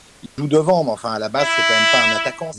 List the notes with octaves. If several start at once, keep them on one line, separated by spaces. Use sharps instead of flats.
E4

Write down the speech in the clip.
il joue devant, mais enfin, à la base, c'est quand même pas un attaquant, c'est